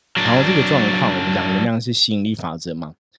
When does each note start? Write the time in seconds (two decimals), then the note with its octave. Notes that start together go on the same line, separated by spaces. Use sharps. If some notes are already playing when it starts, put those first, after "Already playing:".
0.17 F#3 D4